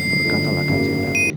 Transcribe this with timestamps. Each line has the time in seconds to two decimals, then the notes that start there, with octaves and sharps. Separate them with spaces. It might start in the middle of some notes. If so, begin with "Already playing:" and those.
Already playing: G1 F#2 D3 F3 A3 C7
0.23 G1 F#2 D3 F3 A3
0.68 G#1 F#2 C#3 F#3 A#3
1.15 D#7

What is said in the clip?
berkatalah kanjeng Nabi.